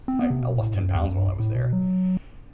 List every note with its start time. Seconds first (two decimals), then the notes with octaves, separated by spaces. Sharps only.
0.08 C4
0.19 B3
0.30 C3
0.41 B2
0.57 A2
0.74 G2
0.84 F#2
0.95 E2
1.06 F#2
1.17 G2
1.39 A2
1.55 B2
1.73 F#3